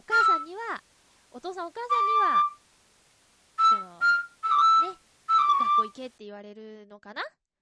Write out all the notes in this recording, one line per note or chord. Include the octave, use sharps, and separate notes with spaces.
F6
E6
D6
E6
F6
E6
D6
E6
E6
D6
C#6
D6